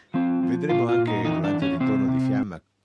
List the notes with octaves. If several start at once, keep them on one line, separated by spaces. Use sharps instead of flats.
F3 C4
F3
A#2 F4
F4
A#2
D#4
E3 D#4
D4
E3
C#4
C3 C4
C3